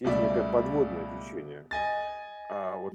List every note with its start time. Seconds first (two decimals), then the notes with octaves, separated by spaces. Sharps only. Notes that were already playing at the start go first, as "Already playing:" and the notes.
0.04 C#2 B2 G3 A3 D5 E5
1.71 D#5 G#5 A6